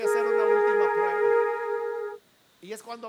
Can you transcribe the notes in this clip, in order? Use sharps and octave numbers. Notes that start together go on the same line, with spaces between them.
G#4 A#4